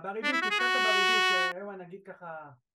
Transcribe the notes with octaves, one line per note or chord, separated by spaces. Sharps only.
D4
E4
F#4
G#4
F#4